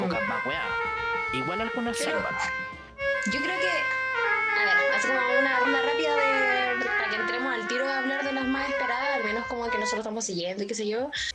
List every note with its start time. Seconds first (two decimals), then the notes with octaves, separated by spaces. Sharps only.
0.13 C#5
0.20 C5
0.28 B4
0.34 C5
0.63 A#4
0.81 A4
0.97 A#4
1.13 A4
1.64 A#4
2.14 C5
2.99 C#5
3.14 C5
3.56 C#5
3.65 C5
4.15 A#4
4.24 G#4
4.32 A4
4.49 G#4
4.66 G#4
4.78 C#5
4.90 C5
5.03 F#4
5.16 C5
5.28 C#5
5.41 C5
5.53 B4
5.66 A#4
6.17 A4
6.33 G#4
6.50 G4
6.62 G4
6.67 F#4
6.87 G#4
6.97 G4
7.07 F#4
7.17 F4
7.67 F#4
7.77 F4
7.85 F#4
8.17 G4
8.57 C5
8.67 C#5
8.78 B4
8.85 C5
9.02 C#5
9.18 C5
9.68 B4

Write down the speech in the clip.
pocas más weas. Igual algunas Pero- salvan. Yo creo que, a ver, así como una ronda rápida de para que entremos al tiro de hablar de las más esperadas, al menos como que nosotros estamos siguiendo y qué sé yo.